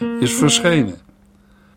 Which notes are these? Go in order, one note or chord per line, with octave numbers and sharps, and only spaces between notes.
A#3
C4
A#3